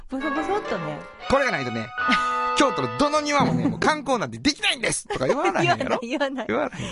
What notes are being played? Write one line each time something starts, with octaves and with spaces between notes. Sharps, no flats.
A3 A#3 C#5
F#2 A2 D3 E4 G4
G#3 A3 A#4 C5 D5
F#5 D#6
B3 E5 A5 D#6 F#6
C3 E3 F3 A3 B3 C4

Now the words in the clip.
ボソボソっとね。これがないとね、京都のどの庭もね、もう観光なんてできないんですとか言わないんやろ言わない、言わない。